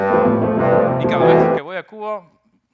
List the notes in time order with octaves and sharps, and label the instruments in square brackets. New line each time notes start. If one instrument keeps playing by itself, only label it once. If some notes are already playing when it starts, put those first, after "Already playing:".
Already playing: [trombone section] G2
[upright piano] F3 A3
A2
F3 A3
[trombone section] G2 [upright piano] C3
[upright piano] F3 A3
C3
F3 A3
[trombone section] G2 B2 [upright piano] E3
[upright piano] A3 C4 G4